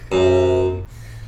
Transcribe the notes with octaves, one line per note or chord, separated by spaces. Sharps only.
F#2